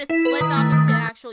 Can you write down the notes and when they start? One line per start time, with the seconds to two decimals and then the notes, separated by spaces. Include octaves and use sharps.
0.10 E4
0.25 B4
0.41 D#3
0.56 A3
0.72 D#3
0.88 A3